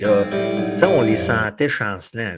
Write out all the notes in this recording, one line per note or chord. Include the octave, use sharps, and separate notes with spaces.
B1 C4 C5
A2 G3
B1
A2 G3
F2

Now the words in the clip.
là, tu sais, on les sentait chancelants.